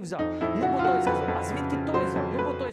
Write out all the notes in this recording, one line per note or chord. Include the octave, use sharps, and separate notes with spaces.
F2 D#4
F2 E4
C#3 F#4
F4
F#3 F#4
F2 B4
F2
C#3
C#3
F#3 C5
F2
F2 B4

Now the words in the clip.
взяв? Ну, бо той сказав, а звідки той взяв? Ну, бо той